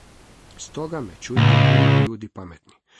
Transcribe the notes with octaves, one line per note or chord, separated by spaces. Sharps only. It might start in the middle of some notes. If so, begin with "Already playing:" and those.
C#2 A2